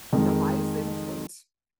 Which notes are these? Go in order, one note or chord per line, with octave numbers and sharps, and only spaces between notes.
F2 D#3 G#3